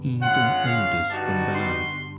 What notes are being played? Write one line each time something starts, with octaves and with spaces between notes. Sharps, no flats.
G#3 C#4 F4 F#5
F5
G3 B3 D#4 F#4 A5
C6